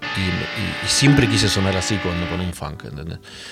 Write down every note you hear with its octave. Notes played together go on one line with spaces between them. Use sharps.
D4 G#4
C#4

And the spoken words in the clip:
Y, siempre quise sonar así cuando, con un funk, ¿entendés?